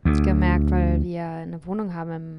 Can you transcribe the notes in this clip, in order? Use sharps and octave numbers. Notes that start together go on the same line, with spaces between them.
D2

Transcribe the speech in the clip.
gemerkt, weil wir eine Wohnung haben